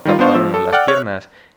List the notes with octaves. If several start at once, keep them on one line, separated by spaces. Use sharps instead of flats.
D#3 G3 F4
B3 D4 C5 F5 C#6
F3 E6
A4
D5 F#5 G5 F6 F#6
C#5